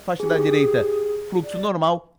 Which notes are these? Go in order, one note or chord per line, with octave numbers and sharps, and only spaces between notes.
G#4
D#4 G4
G#4
D5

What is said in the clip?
faixa da direita fluxo normal